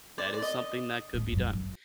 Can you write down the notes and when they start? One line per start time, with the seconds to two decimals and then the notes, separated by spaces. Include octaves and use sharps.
0.18 D5
0.34 D5
0.42 D#5
1.13 G#2
1.32 F#2
1.50 F#2